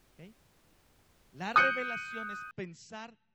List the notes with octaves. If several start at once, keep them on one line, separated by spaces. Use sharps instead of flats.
D#6 F#6 G6 C#7